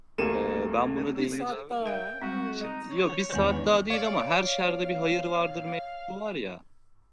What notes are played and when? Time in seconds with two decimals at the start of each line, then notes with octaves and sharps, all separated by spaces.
0.18 D1 A1 A3 A#3 D#7 E7
1.86 A#4 E5 F5 G5
2.21 G3 G#3 C4 F#4
2.61 D#4 D#5
2.91 C#5
3.32 E2 G#2 D#3 G#3 D4 G#5
3.90 C#5 D5 F5